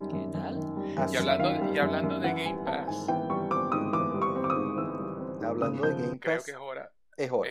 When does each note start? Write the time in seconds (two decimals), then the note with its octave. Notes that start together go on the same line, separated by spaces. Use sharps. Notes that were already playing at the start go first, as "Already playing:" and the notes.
Already playing: F#2 D#3 G3
0.13 F#2
0.34 F#2
0.55 D#3
0.77 G3
0.98 F#2
1.19 F#2
1.29 E5
1.39 D#3 F5
1.61 G3
1.82 F#2
2.03 F#2
2.24 E3 F#5
2.46 G3 G#5
2.67 C4 A5
2.87 G#2 G#5
3.08 E3 G5
3.30 G3 C#6
3.51 C4 D6
3.72 G#2 D#6
3.93 E3 D6
4.14 G3
4.22 C#6
4.36 C4
4.44 D6
4.50 D#6
4.56 G#2
4.78 E3 E6
4.99 G3
5.19 C4
5.41 G#2
5.62 C#3 D#6
5.83 F3 G6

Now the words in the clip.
¿Qué tal? Así- Y hablando, de, y hablando de Game Pass, hablando de Game creo Pass, que es hora, es hora.